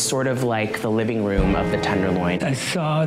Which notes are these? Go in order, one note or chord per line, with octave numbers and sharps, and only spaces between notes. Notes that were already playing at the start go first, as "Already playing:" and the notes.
E2 D3 D#4 G#4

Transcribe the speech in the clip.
sort of like the living room of the Tenderloin. I saw